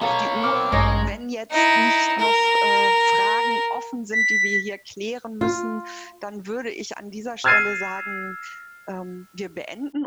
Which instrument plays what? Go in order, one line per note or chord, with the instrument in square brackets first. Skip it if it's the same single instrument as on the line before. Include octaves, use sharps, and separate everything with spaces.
[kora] A#3 A4 [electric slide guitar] B3 C#5
[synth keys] A#4 F6 [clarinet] D6
[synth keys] A1 G2 A#6 [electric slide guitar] G#3 [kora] C#4 D#4 C#5
[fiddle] D#4 E4
A#4
[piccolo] B6
[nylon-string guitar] F4
[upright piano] E6 F6 G#6 A6 C7 D#7